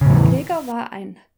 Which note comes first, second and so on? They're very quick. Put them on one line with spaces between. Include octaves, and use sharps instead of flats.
C#3 A2 F3 E3